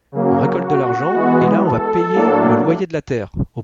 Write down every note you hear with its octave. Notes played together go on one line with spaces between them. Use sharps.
C#3 F#3 A#3
F#4
E3 G#3 B3
A4
A2 F#3 A#3 D4